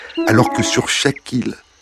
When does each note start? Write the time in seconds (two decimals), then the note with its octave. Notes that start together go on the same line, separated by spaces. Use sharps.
0.17 E4
0.30 C#4
0.42 C#4
0.55 E4